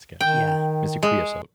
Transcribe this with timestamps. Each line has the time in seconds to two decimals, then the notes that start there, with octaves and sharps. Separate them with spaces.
0.21 D#3 G5
1.03 G#3